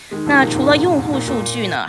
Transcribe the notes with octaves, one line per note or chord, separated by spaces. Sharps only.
D#3 G#3
C3 F3
A#2 D#3
G#2 C3
G#2 C3
A#2
G#2
A#2
A#2
A#2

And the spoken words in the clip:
那除了用户数据呢？